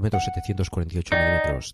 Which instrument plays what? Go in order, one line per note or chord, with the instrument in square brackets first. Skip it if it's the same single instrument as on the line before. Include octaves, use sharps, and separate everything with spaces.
[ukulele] F#5
[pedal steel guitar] D#4 [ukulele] D5 G5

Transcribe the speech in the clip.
metros 748 milímetros